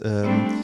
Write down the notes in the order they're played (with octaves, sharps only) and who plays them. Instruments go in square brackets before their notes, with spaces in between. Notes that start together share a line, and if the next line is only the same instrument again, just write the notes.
[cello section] G3 C4 [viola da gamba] A3 D4